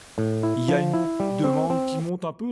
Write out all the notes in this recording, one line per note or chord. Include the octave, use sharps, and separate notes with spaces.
A2
E4
F3
E4
G3
C4
C4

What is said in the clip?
Il y a une demande qui monte un peu.